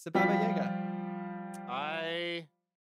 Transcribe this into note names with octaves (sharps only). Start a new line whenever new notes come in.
F3 G3 F4 F5 G5 B6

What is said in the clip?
A Baba Yaga. I